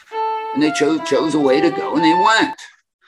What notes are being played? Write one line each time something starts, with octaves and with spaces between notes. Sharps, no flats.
A4
F5
E4
G4
A5